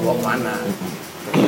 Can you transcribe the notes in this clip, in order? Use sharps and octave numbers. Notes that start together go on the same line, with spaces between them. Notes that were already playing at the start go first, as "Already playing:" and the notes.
Already playing: C3 F3 B4
A#3
A3